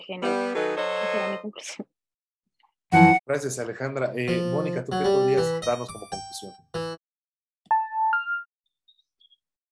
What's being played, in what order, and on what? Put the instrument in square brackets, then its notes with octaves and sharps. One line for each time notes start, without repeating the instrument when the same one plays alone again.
[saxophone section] G3 B3
D#3 F#3 D#4 G#4 A4 B4
F#3 A4 C5 C#5 D#5
[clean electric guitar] F#2 E3 F3 [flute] F#5
[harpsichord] F3
F#3
G3
E3
D#5
D6
G5
E3
[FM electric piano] A5
F6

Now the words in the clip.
género. Sería mi conclusión. Gracias, Alejandra. Eh, Mónica, ¿tú qué podrías darnos como conclusión?